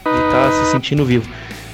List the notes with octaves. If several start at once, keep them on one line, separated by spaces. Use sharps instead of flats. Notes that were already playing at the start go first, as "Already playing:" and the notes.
D#4 B4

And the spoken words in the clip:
estar tá se sentindo vivo.